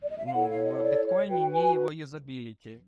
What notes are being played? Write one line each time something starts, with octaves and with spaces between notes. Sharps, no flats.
D5
D#5
E5
F5
E4 A4 C#5 F#5
F5
D#5
D5
C#5
F#4 B4 G5
G#5